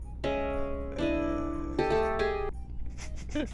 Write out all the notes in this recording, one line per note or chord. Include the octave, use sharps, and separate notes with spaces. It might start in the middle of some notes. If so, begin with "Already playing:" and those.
G#3 C#4 D#5 E5
D4 E4 D#5
G4 A4 D#5
A3 A4
G4 G#4 D#5 G#5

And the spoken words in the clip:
Eh...